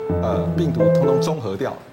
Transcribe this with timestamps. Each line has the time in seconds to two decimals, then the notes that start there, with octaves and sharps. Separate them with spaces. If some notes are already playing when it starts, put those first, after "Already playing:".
Already playing: A4
0.09 F2
0.33 E3
0.56 E3
0.80 E3 C5
1.03 E3 A4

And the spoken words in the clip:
呃病毒通通中和掉，